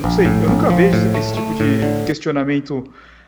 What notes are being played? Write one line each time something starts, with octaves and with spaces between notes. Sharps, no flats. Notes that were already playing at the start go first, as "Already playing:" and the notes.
A#1
A2
A#1
F3
A2
A3
A3
A2
D3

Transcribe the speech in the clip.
Não sei, eu nunca vejo esse tipo de questionamento